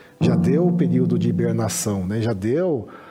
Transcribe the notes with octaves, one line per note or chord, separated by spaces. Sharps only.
D#3 F3 A#3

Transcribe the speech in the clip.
já deu o período de hibernação, né, já deu